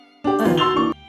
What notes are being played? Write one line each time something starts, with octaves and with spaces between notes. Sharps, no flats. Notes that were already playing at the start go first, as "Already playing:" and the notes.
D4 G4
D#3 B3 F4
F#4 C6 E6 A6 F7 G7
E3 A#3 D4 C#6